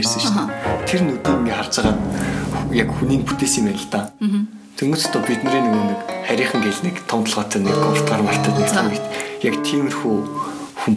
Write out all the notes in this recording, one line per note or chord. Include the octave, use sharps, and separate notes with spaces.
A#2
C#4 F5
D#2 G#2 F4 A4 A#4 F#5
G#4 C5
D#2 D#3 F#3 F5
D1 C2 G3 C#4
C#4
F4
A4
F4
A#3
F#3
C4
G4
D3 D#3 G#3
G#2 C#3
G#4 E5
D3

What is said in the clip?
ярьсан шүү дээ. Тэр нүдийг ингээ харж агаад яг хүний бүтээсэн юм байл та. Тэнгөц то бидний нөгөө нэг харийнхан гэл нэг том толгойтой нэг уртгаар мартад нэг том бит. Яг тиймэрхүү хүн